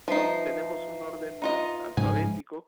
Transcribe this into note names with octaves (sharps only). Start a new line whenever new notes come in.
F3 D#4 B4 E5 C7
D#4 F4 D#5
G#2 C#3 F3 G#5